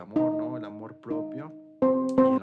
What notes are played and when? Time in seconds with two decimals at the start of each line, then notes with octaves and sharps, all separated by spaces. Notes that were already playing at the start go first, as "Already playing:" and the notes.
0.16 D#4
1.11 D#4
1.82 C4 C5
2.18 C4 C5